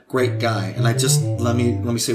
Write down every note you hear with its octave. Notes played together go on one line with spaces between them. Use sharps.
A2
B2
C3
D3
A2
G2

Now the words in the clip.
great guy. And I just, let me, let me say